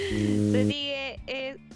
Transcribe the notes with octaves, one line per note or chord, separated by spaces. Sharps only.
G#2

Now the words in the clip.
Se sigue eh,